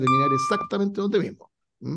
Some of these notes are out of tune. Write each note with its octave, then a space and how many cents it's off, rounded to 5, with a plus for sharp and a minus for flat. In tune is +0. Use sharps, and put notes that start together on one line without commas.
D6 +15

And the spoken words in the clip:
terminar exactamente donde mismo,